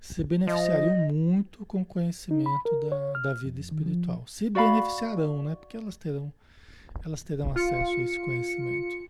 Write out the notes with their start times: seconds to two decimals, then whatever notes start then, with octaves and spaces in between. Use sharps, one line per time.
0.47 F3 D#5
2.31 D#4
2.46 B5
2.65 A#4
2.92 C#5
3.15 F6
3.45 F2
3.71 D#3
3.86 F3
4.55 F#4 D5 F5 B5
7.55 F4 C#7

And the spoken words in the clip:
se beneficiariam muito com o conhecimento da, da vida espiritual. Se beneficiarão, né? Porque elas terão, elas terão acesso a esse conhecimento.